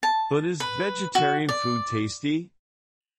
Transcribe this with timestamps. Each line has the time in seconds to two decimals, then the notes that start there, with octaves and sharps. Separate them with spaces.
0.03 A5
0.60 B4
1.15 F#4
1.49 D5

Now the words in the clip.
But is vegetarian food tasty?